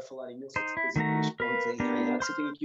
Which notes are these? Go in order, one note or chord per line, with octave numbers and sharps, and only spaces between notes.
D#4 C5
E4
D#3 A3 F#4 A#5
A#4 B4 F5
B3 D4 G4 A#4
C5 C6 F6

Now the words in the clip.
falar em 1703 pontos em Ajax, eu tenho aqui